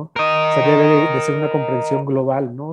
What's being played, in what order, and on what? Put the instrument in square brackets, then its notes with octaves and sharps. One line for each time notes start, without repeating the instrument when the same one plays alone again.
[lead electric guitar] A#4 D#5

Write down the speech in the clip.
O sea, debe de, ser una comprensión global, ¿no?